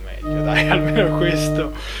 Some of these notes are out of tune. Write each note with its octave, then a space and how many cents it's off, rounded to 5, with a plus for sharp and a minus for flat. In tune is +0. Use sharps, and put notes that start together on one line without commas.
D3 +45 D#5 +0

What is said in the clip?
meglio, dai, almeno questo